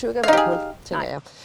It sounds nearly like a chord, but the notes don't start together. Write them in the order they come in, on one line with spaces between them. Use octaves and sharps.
F5 D#4 G4 G#4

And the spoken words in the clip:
jo ikke at være et hul, tænker Nej. jeg.